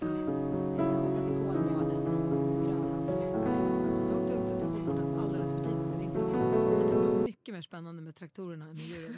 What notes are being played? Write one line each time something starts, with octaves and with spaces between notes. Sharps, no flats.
F#3 D#4
C#3
F#3
C#3 E4
F#3
C#3
E3 D#4
C#3
E3
C#3
E3
C#3
F#3 C#4
A2
B3
F#3
A2
F#3
A2
E3
C#3
E3
C#3
E3
C#3
F#3 A3
B3
B2
A3
F#3
G#3
B2 A3